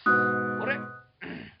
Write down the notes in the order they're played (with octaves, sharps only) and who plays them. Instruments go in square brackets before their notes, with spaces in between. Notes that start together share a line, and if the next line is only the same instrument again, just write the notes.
[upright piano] G#2 B2 [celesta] D#6 F#6